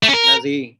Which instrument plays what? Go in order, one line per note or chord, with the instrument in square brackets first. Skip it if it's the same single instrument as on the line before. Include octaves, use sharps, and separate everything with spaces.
[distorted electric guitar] A3
C#4
A#4